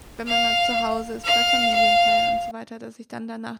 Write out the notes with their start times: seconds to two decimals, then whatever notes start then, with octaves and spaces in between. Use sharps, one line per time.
0.27 F5
1.24 F5
1.74 F5